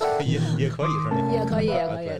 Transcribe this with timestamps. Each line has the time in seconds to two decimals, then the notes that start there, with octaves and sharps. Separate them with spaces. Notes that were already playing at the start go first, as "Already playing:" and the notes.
0.01 A4 A#4 D5 E5 F#5 G5
0.26 A#2 D#3 E3
0.82 D#3 C6 D6 D#6
1.11 C3 A3 C#4 A#4 A5
1.51 G1 E3 G#3
1.68 B4 E5 F5